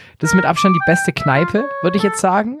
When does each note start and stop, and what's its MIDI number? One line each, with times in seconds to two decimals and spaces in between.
0.24 0.44 70
0.57 0.77 86
0.80 1.05 79
1.19 1.29 76
1.35 1.49 65
1.58 1.98 73
2.00 2.16 69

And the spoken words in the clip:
Das ist mit Abstand die beste Kneipe, würde ich jetzt sagen.